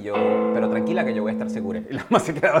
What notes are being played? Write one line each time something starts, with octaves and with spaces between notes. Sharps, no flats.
A2 A4 B4 C5 F#5 C6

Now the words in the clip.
yo, pero tranquila que yo voy a estar segura. Y la mamá se quedaba